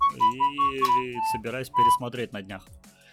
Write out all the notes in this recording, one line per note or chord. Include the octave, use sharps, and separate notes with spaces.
C#6
B5
B5
C#6
C#6
B5
A5
B5